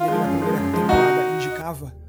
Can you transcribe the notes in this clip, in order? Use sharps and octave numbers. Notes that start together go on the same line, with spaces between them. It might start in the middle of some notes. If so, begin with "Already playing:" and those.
Already playing: F4
F3 G#3
F#2
F3 G#3
F#2
F3 G#3
C3 D#4 F#4